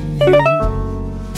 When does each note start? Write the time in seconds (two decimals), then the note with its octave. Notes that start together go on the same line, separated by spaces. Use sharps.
0.21 D5
0.27 F#4
0.33 D5
0.39 A#5
0.46 E5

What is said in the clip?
you